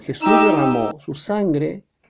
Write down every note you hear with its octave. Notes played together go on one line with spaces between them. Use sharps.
D#4 G4 E6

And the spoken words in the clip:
Jesús derramó su sangre